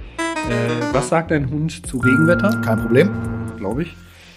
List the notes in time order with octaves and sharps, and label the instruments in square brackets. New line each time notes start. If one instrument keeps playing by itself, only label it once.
[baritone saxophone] E4
D#4
G#3
D#3
D4
B2
[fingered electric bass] A2 A#3 [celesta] F6